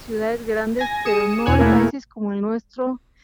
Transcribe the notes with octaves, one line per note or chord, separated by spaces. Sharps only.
G#5 A#6
G#4 D#6 C#7 E7
E2 B2 D4 C#5 G#5 F#6
A3 A#3 E4 G#4 A#4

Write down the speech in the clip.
ciudades grandes, pero no en países como el nuestro,